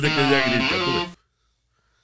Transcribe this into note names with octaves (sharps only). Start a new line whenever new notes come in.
D#3
D3
C#3
C3
C3
F#3
F3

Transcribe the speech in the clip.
de que ella grita, tú ves.